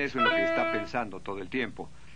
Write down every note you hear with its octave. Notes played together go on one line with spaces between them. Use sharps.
E5
B4
E4